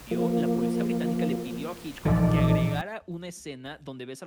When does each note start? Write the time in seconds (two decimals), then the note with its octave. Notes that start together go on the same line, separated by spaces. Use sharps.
0.11 F3 A#3
2.05 A#1 E3 F3 D#4 A4 D5